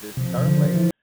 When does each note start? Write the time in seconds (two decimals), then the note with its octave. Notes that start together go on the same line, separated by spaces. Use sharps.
0.17 C3 F3
0.46 D3
0.74 E3